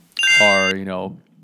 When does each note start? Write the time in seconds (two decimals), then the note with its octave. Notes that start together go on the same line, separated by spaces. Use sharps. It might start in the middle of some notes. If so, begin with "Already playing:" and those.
0.19 F7
0.23 G6
0.27 C7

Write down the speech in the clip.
are you know